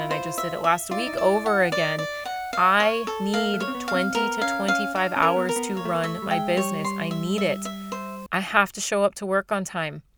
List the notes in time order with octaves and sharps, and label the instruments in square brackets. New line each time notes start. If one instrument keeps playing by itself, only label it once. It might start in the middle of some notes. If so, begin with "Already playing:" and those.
Already playing: [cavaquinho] E4 [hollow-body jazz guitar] F4
[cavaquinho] C5
E5
E5
[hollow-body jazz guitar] F4 [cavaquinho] D5
[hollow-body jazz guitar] E4
D#4
[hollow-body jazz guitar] E4 [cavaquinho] D5
[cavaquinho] F#5
D5
D5
F#5
F5
C#5
A4
[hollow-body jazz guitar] A#3 [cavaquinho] F5
[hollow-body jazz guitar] A3
[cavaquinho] C#5
[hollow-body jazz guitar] C4
B3
[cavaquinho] F5
[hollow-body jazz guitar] C4
[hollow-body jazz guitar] B3 [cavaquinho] A#4
[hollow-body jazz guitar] C#4 [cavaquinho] F5
[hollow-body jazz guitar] C#4 [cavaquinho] F5
[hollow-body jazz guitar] D4 [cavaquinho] F5
[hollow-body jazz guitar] C#4
[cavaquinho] A#4
[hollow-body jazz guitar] B3
[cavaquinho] A#4
[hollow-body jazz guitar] B3
[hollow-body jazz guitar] A#3 [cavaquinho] C#5
[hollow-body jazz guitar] A3
A#3
[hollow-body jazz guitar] A3 [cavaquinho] E5
[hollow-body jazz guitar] G3
[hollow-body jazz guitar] G#3 [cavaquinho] G5
[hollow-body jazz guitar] G3 [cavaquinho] C#5
[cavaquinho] C6
E5
E5
E5
C5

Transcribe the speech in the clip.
And I just did it last week over again. I need 20 to 25 hours to run my business. I need it. I have to show up to work on time.